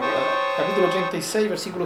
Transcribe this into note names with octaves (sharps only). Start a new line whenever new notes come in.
C5 C#5 G5 A5 C#6 D#6